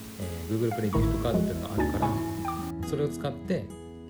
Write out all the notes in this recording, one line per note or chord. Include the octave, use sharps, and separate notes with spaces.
F5
A1 A2 D#3 E4 A#5 C#6
F3 G#3
D2 B2 D4 D#4 G#5 A6
G#2 C#4 E4 G#5 C#6
G5 D6